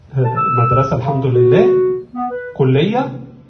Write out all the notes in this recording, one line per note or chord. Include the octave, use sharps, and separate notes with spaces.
A5
E6
C#3
F#4
B3
B4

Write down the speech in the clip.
مدرسة الحمد لله كلية